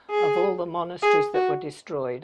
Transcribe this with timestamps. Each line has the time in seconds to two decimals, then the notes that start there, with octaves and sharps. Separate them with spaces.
0.10 G#4
1.03 G#4
1.34 F#4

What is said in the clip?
of all the monasteries that were destroyed.